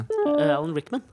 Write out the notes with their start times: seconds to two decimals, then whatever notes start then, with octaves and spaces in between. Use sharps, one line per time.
0.10 A4
0.18 G#4
0.25 D4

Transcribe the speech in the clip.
igjen? Alan Rickman.